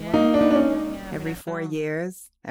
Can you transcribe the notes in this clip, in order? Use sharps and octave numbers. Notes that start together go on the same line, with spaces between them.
A#3 D#4
D4
D#4
D4
C#4